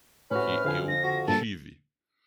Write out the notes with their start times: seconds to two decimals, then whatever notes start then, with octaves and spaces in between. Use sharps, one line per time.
0.31 A2 C3 C#4 F#4 B4 F6
0.64 F2 D3 F5 G#5
0.88 A#6
1.04 F#4
1.28 G2 A#2 A4 A6